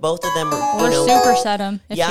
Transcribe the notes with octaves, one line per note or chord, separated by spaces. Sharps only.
C#5 B5
D6
D4
G#5
E4 B4
F#4
G#4
F#4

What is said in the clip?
Both of them are, Or you know, superset them if Yeah.